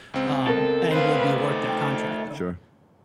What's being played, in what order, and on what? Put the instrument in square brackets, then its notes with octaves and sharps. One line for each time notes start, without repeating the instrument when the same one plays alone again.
[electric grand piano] C#2 C4
[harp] B3 A#4 D#5 [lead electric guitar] A4
[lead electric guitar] A3 C5 [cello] B4 F5
[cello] D#3 A4
[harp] G5